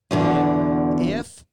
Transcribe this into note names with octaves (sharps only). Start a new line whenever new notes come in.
E2 B2 D3